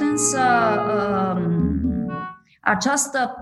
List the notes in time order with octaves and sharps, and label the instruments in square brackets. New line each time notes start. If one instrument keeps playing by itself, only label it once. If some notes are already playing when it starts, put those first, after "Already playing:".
Already playing: [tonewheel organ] G#3 [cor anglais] G#4
[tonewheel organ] A#2
F3
A#2
G#3
A#2
G#3
D#2
D3
[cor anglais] F#4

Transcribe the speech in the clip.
însă um, această